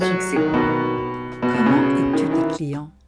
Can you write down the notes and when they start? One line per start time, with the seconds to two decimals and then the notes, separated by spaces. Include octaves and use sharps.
0.01 F#3
0.36 D#3
0.54 B2
1.42 B2
1.54 B2
1.66 C#3
2.13 D#3
2.31 E3